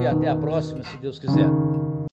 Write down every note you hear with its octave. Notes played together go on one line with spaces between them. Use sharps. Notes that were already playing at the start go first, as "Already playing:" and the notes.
Already playing: B2
D#3
C#3
D#3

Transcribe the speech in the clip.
e até a próxima, se Deus quiser.